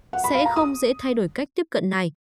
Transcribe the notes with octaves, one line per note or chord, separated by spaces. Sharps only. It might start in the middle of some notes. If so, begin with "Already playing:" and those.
F#5
B5
F5
A#5
D#6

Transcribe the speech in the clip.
sẽ không dễ thay đổi cách tiếp cận này,